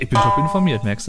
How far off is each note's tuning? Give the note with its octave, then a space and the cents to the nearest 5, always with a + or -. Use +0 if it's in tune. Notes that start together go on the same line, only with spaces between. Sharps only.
G3 +40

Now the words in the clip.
ich bin top informiert, merkst